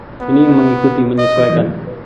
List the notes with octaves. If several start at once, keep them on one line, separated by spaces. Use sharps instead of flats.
B3
D#5